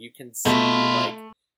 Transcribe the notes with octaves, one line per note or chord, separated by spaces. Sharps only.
B2 A3 D#4 F4 B5